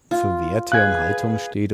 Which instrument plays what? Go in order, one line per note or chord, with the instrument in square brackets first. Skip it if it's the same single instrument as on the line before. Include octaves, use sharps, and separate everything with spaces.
[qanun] F4
[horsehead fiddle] G#4 B4 [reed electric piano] F5 G#5 [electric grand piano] F#6 G#6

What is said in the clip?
für Werte und Haltung steht.